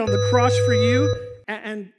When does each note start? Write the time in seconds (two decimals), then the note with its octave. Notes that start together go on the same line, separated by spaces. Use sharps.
0.07 G#2 B4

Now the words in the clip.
on the cross for you, and